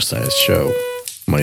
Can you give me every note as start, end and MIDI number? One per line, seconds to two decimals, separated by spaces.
0.18 0.58 73
0.64 0.97 71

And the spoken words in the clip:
Science Show. My